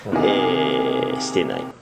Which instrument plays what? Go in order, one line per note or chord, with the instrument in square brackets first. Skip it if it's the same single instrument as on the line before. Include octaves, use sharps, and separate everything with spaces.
[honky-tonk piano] C3 D#3 A#3 D#4 G#4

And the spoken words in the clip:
えーしてない。